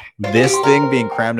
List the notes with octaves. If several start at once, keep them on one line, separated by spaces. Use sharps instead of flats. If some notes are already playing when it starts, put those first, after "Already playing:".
F4 C5
G#4
G4
G5 C6
A#4
C5
G5